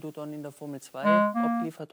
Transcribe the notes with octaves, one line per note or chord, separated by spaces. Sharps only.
G#3
A#3